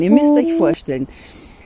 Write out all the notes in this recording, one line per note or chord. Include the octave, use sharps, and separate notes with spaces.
D4
E4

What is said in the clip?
Ihr müsst euch vorstellen,